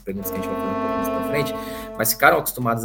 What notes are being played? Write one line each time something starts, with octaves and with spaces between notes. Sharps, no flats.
F#2 A3 C4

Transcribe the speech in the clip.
perguntas que a gente vai fazer um pouco mais para frente, mas ficaram acostumados